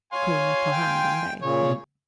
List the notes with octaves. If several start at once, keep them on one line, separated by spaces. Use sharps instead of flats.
C#5 F5 G#5 C6
G5
A#2 C#3 C#5